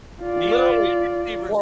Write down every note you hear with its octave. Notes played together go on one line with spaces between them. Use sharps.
F4 D5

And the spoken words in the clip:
D-line literally Receivers. for